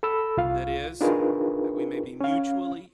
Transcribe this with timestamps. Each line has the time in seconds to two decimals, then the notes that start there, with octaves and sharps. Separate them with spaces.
0.03 A4 B5 E6
0.37 C2 F4 F5
1.01 D4 D#4 F4 G#4 A#4 B4
2.21 C#4 F5